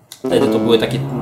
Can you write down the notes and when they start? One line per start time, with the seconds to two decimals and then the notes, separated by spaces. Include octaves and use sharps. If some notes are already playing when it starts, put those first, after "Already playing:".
0.24 C3
0.30 F2
0.35 E2
0.41 C#3
0.46 A2